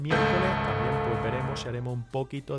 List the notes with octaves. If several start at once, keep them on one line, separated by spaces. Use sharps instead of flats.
G#1 C#2 A3 G6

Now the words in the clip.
miércoles también pues veremos si haremos un poquito